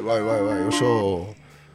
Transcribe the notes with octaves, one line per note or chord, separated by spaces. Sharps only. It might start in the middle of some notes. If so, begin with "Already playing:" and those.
F5
D4
D4
F4